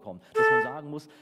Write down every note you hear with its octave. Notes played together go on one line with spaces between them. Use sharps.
A4